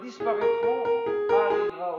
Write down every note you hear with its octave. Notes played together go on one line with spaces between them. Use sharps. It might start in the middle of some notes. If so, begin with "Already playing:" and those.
G#4
A#4
A#4
A#4
G#4
A#4
G#4